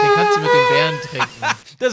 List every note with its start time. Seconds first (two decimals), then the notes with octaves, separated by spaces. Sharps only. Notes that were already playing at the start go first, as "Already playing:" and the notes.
Already playing: G#4
0.46 B4